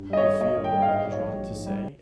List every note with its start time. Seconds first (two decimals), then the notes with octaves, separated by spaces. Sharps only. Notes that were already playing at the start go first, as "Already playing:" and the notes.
Already playing: G2
0.09 G3 D#5
0.17 C#5
0.25 G#1
0.40 A#3 D#5
0.56 G2
0.64 G5
0.72 G3
0.82 F5
0.88 G#2 D#5
1.03 G3
1.12 C#5
1.19 A#1
1.35 A#1
1.50 G#2
1.66 G3